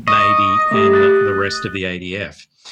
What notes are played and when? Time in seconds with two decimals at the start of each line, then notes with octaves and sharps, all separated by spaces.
0.08 D#5 C#6
0.71 A3 G4
0.93 F#6 A6